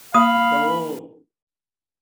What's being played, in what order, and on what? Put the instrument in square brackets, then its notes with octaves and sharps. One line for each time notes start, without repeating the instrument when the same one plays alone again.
[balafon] A#3 [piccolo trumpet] F5 [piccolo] B5 [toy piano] D#6